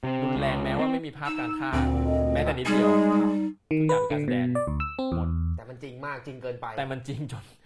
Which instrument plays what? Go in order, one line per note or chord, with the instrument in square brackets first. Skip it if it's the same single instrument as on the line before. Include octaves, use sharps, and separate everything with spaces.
[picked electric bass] C3
C#2
C4
[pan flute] D#4 [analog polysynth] E6
[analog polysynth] D2 A#2 [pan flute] C4
[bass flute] D#5
[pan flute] G3 [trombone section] G#3 [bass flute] D#4 [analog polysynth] G#4
[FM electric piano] D#3
B4
D3
B2
D5
D2
E6
C4
E2